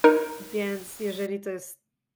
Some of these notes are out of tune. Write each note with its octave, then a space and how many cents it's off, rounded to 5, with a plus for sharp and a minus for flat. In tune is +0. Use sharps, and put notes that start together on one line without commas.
D#4 +0 A#4 +10